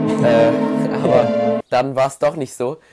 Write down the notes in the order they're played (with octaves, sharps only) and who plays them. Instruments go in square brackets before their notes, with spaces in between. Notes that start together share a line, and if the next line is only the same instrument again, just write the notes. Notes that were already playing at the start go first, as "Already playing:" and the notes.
Already playing: [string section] D#3 A3 C4
A#4 D5
A#2 A3 C4 D5 F5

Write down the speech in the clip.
Äh, aber Ja. dann war es doch nicht so.